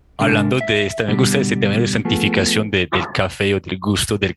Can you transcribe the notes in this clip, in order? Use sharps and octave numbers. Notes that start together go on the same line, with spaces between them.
D2 G#2 C3 G#3 D4 A#4
E5
B2 D3 G3
F3 A3 B3 G#4